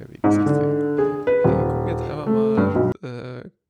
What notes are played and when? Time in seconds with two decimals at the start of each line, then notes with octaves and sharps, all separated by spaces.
0.24 G#2
0.46 D3
0.98 G#4
1.27 B4
1.44 D#1
2.27 A3
2.57 G2
2.75 B1